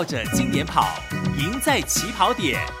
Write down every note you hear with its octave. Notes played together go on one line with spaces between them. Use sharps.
E2 B2 F#3 A3 C#4
G2 D3 F#3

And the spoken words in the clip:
绕着经典跑，赢在起跑点。